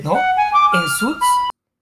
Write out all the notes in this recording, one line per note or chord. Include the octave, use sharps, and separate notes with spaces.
F#5
G#5
D6
F6
B5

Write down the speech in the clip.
¿no? En Suits,